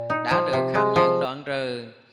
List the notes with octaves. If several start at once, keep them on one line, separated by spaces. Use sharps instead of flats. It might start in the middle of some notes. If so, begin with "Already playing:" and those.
Already playing: A#2
D#4
F3
C3
G#3
F3